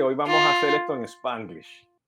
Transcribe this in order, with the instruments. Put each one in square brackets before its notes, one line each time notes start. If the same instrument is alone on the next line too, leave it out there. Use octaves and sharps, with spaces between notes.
[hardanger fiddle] F4